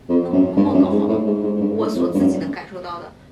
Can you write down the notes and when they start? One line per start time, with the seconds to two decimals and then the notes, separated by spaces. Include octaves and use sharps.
0.09 F2
0.33 F#2
0.56 G2
0.74 F#2
0.91 G#2
1.09 A2
1.26 G#2
1.44 G#2
1.55 G#2
1.61 G2
1.79 A2
1.96 F2
2.14 G2
2.19 F#2